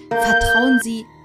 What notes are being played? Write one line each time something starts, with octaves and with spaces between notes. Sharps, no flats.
A#3 G6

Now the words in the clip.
vertrauen sie